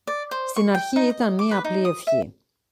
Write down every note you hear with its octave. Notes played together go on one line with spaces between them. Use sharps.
D5
C5
C#6
G5
D#4
D#5
D6
B4
D#4
D#6
E5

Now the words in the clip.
Στην αρχή ήταν μία απλή ευχή.